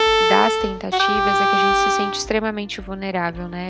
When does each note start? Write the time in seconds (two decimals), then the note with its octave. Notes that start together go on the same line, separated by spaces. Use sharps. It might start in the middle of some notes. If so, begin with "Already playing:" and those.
Already playing: A4
0.92 F#4
1.00 G4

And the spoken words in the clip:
das tentativas é que a gente se sente extremamente vulnerável, né?